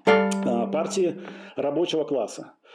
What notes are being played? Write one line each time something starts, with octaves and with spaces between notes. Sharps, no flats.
G3 A4 D5 F5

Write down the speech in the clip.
э, партии рабочего класса.